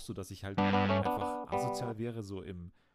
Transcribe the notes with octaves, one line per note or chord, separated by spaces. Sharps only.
G2 B3 D4
B3 D4
A3 C#4
B3 D4
B3 D4
G3 B3